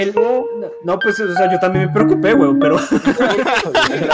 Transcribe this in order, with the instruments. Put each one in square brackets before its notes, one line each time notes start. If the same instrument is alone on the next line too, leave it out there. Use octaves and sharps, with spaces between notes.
[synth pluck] A#4
G6
F#5
D3
D#4
C#4
D5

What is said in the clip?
el- No, no, pues, o sea, yo también me preocupé, güey, pero